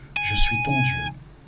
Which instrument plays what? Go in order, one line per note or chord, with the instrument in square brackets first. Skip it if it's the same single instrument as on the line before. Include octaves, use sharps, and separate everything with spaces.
[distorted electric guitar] G#5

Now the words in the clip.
je suis ton Dieu.